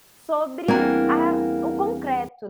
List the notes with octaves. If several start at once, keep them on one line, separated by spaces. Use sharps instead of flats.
E2 G3 A#3 C4 D4 A#5